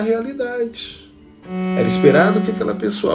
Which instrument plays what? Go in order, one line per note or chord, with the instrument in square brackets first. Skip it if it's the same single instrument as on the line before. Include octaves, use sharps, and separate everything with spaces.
[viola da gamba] F#3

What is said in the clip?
realidade. Era esperado que aquela pessoa